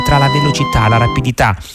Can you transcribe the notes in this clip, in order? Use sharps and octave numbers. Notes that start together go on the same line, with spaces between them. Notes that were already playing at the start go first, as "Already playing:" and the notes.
Already playing: B3 B5
D#4
G3
E3
B3 C6
E4
G3
D3